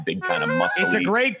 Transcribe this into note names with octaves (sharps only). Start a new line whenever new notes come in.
F#4
C5
A#4
C5
F#5
G#5
F#5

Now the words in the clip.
big kind of muscle. It's a great